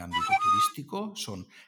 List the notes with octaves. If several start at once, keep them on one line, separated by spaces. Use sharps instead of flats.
B5
E6
G5
D#6